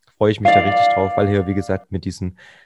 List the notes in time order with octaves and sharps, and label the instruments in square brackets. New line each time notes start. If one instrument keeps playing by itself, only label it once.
[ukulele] D5 F5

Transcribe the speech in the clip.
freue ich mich da richtig drauf, weil hier, wie gesagt, mit diesen